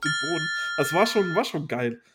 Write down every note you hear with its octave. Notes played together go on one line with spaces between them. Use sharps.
F6 A6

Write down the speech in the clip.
den Boden. Das war schon, war schon geil.